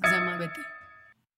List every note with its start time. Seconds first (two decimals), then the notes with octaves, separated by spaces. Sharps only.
0.04 D#6 E6 G#6 A6 C#7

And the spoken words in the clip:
Que se llama Vete.